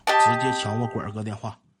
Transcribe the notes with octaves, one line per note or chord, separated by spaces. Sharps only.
G4 D#5 A5